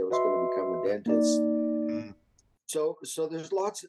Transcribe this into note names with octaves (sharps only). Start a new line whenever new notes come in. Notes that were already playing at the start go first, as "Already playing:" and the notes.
F#4 B4 D#5 E5 C6
A#3 D#4 D5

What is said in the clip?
I was going to become a dentist. Mm. So, so there's lots.